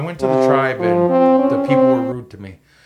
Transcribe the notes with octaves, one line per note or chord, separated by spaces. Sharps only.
C3
F3
C4
C#4
C4